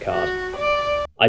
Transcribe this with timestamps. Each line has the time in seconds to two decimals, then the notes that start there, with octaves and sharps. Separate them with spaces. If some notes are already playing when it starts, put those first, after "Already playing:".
0.11 F#4
0.56 D5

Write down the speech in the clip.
card. I